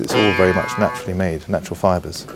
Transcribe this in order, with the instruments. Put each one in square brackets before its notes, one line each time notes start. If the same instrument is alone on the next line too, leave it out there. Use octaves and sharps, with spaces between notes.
[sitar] B2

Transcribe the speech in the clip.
It's all very much naturally made, natural fibers.